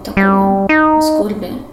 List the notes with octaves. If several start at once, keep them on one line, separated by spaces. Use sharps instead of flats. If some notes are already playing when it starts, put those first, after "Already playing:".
G3
D#4